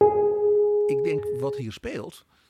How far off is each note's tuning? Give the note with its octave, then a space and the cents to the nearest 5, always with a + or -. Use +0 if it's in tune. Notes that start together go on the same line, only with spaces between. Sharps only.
G#4 +0